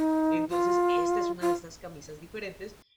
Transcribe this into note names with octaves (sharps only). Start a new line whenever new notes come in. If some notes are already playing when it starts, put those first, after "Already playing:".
Already playing: D#4
F4
F4